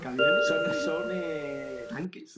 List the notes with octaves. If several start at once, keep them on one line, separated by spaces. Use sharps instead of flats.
G4 A#4 D5 F6 F7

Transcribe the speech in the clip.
¿Camiones? Son, son eh, ¿Tanques?